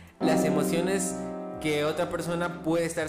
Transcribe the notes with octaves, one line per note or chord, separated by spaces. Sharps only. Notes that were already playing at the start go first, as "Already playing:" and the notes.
F#3 G3 C4 D#4 F4 G4